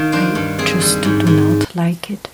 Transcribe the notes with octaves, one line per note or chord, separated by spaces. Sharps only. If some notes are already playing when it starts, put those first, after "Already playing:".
Already playing: D#3 A#3 F5
D4 C5
G2
C4 G#4
G3
G#2
G#2